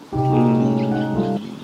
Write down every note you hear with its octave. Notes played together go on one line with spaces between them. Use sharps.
C3 D#4 G4
D#4 F#4 G#4
G#3 C#4
D#4 F#5
G3 A3 F4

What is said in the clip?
嗯